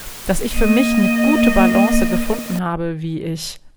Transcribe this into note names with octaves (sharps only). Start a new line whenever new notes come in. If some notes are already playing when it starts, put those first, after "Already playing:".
A#3 D#5